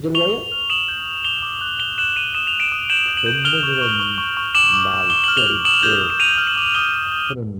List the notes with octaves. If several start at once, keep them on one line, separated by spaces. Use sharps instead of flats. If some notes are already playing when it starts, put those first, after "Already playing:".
C#6 F7 G7
C#6
F6
D#6 E7 F#7
G6
G6
D6 F7 G7
D6
F#6
F#6 F7 G7
F#6 E7 F#7
D6 D#7 F7
D#6 E7
F7
F#6
D7 E7
D#6
G6 E7 F#7
G6
E7 F#7
G6
F6 F7 G7
C#6
C#6
C#6
C#6
C#6
D6 E7 F#7
D6
G6
D6 G7
F6 F#7
F7 G7
F6
D#6 E7 F#7
G6
D#6
E7
F6 D#7 F7
F6
E7 F#7
D6
D#6 F7 G7
G6
G6